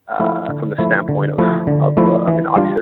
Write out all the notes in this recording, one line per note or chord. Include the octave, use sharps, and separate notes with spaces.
F3 A3 E4
D3
F3 A3 E4
D3
F3 A3 E4
D3
F3 A3 E4
E3
G3 D4 F4